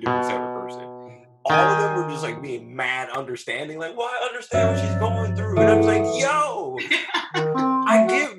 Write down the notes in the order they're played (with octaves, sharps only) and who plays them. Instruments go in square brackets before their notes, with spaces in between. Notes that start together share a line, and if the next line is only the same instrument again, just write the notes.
[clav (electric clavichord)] B2
D#3 G5 G#5
[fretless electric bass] G2 C4 C#4 [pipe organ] F3 D5 [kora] F#3 E5
[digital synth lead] E3 [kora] A3 [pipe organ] G#4 F#5
[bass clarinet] D#3
C4
A3
F#4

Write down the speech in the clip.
different separate person all of them were just like being mad understanding, like, well, I understand what she's going through. And I was like, yo, I I give